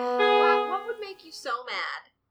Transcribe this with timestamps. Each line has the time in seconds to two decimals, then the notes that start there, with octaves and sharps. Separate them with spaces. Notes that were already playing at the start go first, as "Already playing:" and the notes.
Already playing: B3
0.20 G#4